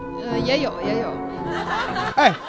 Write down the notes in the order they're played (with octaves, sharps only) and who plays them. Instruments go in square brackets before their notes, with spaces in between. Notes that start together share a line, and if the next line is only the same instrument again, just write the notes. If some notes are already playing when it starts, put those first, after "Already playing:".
Already playing: [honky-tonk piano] F2 C#3 F3 B4
F#1 F#2 F3
D2 C#3 F#3 F#5
F2 F3
B2 F#3 F#5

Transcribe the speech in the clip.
嗯，也有也有。哎，